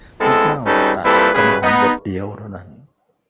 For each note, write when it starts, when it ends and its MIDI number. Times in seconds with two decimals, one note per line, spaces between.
0.20 0.52 56
0.20 0.52 59
0.20 0.52 60
0.20 0.52 64
0.20 0.52 69
0.65 0.92 32
0.65 0.92 55
0.65 0.92 61
0.65 0.92 63
0.65 0.92 69
0.65 0.92 71
1.04 1.29 46
1.04 1.29 55
1.04 1.29 60
1.04 1.29 64
1.04 1.29 69
1.04 1.29 71
1.34 1.56 42
1.34 1.56 49
1.34 1.56 55
1.34 1.56 68
1.34 1.56 71
1.63 1.92 59
1.63 1.92 63